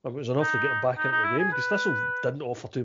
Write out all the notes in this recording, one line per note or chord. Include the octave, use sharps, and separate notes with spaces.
D#4
D#4
D#4
E4
G#4
B4